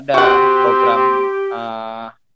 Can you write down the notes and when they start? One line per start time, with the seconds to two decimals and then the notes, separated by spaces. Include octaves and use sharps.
0.14 C4 F#4 G4 F#5